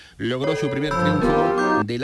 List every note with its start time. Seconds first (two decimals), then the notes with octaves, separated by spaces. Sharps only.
0.44 A4 C#5
0.91 G2 F3 B5 E6 G6
1.21 B3 F4 G4 A#4
1.58 F#3 D#4 D6 G6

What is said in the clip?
logró su primer triunfo del